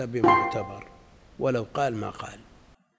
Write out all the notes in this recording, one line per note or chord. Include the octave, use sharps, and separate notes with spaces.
F4 G5 C6